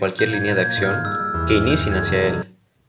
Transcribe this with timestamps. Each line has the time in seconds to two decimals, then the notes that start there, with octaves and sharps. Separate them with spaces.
0.18 A#2 G6
0.33 A#2 G#6
0.47 A#2 G6
0.56 G#6
0.62 A#3 G6
0.77 G#2
0.83 F6
0.91 G#2
1.05 G3 E6
1.20 G3
1.34 E2
1.48 G#1 F6
1.63 G3
1.70 G6
1.78 G2
1.92 F2 G#6
2.06 F1
2.21 G3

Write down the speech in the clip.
cualquier línea de acción que inicien hacia él.